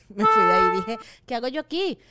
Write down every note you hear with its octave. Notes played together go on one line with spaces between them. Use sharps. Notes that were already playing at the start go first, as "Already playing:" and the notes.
A4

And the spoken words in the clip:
Me fui de ahí dije, ¿qué hago yo aquí?